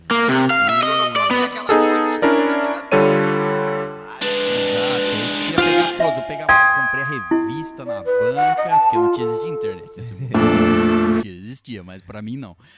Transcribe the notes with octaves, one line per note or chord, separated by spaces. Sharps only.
A#3
C3
F5
E5
D#5
D5
B3
B3 D#4 G#4 A4
C#4 D4 E4 A#4 D5
D3 G3 F4 A4 C#5 D#7
G#3 D4 B4
D#4 F4 G4 C5 F5 G#5
E5 G#5
F5 G5 C6 D#6 G#6
E4
D5
B4
F#5
D#5
A5
F4
A4
F2 A#2 A3 D4 A4